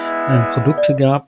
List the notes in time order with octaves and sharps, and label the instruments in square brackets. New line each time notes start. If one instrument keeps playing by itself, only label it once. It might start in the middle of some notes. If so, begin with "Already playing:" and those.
Already playing: [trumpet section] G#3 B3 E4
[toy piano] C#5
D5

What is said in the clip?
äh, Produkte gab.